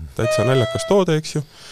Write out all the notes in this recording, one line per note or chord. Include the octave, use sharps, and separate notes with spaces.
D#5
E5